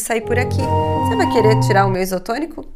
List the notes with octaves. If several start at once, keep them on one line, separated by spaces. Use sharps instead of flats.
F#1 G2 G#4
D#3 A#5
C4
B2